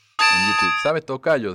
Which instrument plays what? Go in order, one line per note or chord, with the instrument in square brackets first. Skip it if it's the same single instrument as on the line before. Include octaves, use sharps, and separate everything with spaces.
[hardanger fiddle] A5 [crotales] D#6 G#6 D7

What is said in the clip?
en YouTube, ¿sabes Tocayo?